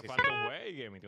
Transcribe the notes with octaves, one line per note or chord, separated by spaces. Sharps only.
B4
C#5
G#4